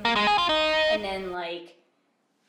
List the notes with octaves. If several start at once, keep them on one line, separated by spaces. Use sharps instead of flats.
A#3
G#3
G#4
F4
D#4